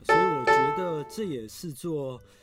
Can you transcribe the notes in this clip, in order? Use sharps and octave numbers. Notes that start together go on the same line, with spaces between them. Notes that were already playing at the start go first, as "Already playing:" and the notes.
A4
A4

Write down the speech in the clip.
所以我觉得这也是做